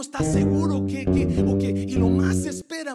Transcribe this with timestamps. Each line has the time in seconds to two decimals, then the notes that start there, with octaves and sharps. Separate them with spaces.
0.20 D#3
0.34 G2
1.07 F#2
1.17 E2
1.37 G2
1.96 F#2